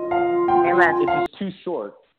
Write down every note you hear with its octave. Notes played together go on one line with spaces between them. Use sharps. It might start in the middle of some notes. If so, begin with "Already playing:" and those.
Already playing: F4 D#5
F5
G5
G#5
F5